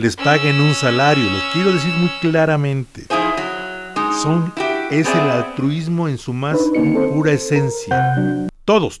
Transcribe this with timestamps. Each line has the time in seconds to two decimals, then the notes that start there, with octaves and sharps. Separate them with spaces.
0.18 C#4 E6
3.10 F3 D#4 E4 G#4 C5
3.37 F#3
3.96 G#3 D#4
4.57 E4 F#4 G4
5.04 B3 C4 G#4 D5 E5
6.51 D4 D#4 B4
6.75 D3 D#3 A#3 C#4 D#4 C#7
6.94 C4 A4 C5
7.56 A#4
7.91 C3 C5 F#5 G6
8.17 F#3 D4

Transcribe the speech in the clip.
les paguen un salario, los quiero decir muy claramente. Son es el altruismo en su más pura esencia. Todos,